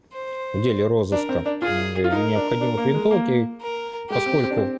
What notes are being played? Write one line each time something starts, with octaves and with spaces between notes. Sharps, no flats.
C5
D4 A#4
C4
D4
F4 G#4
F4
D#4 A#4
D4
D4
A#3
G#3
A#3
A#4
G#3 G4
C4
C4
D4
C4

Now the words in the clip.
в деле розыска необходимых винтовок, и поскольку